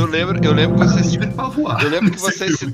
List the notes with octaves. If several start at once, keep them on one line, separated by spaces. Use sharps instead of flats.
C2 A#2 E3 F3 G3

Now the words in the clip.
eu lembro, eu lembro que tá vocês livre pra voar. Eu lembro que vocês filme.